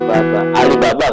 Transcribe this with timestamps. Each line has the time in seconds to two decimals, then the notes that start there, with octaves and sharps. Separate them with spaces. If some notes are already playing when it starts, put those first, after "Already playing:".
Already playing: E3 B3 F#4
0.13 E3
0.58 B3 F#4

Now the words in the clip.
Baba Alibaba